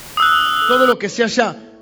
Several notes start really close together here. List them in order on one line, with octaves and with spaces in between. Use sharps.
D#6 E6 F#6